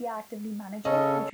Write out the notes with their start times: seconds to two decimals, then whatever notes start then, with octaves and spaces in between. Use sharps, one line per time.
0.85 C#3 C#4 A4 D#5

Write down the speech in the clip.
we are actively managing, which